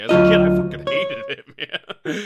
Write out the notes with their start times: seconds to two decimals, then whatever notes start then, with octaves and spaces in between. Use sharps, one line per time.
0.09 D2 F#3 F4 D#5
0.87 C#5